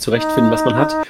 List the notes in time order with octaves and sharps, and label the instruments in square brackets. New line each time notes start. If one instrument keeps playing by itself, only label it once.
[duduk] D#4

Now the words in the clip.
zurechtfinden, was man hat.